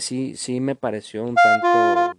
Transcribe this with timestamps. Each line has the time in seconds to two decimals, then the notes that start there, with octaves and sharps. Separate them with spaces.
1.37 F5
1.63 F4
1.95 F4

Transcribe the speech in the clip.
sí, sí me pareció un tanto